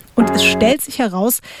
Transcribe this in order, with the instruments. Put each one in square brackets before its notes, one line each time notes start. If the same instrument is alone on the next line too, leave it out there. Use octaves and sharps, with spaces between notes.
[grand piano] F#2 G#4